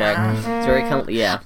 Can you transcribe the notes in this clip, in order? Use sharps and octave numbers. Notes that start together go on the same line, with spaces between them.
A2
A#3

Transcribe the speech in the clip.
Yeah. It's very kind of yeah.